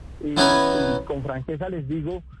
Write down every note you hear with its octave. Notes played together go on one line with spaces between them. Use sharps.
E3 B3 C#4 D#4 B4 G#5